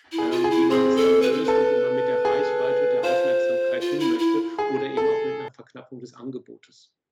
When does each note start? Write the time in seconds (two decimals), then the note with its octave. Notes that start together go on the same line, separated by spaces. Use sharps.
0.12 E4
0.18 G#4
0.31 F4
0.44 G#4
0.51 E4
0.70 C4 G#4
0.96 A4
1.22 B4
1.33 A4
1.44 A4 B4
2.25 G#4
3.03 F4 C5
3.81 F4
4.00 E4
4.19 E4
4.58 G#4
4.97 A4